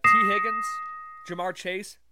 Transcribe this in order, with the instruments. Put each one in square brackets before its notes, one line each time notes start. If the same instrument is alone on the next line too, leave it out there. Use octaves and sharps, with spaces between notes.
[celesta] D#6 A#6 C7 E7